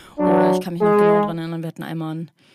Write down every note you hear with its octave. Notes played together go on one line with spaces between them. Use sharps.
F#3 D4
G#3 G#4